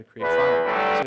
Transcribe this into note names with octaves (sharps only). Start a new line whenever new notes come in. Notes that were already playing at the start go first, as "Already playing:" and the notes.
E2 B4
D3 F#3 G3 A3